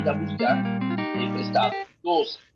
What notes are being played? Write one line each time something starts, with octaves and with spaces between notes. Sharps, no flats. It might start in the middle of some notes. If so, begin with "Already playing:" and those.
Already playing: G2 D#3 G#3
A#3
A#2 G3 C4
A#3
C4
F4
D#4 G4
A#2 G3
G#4
G4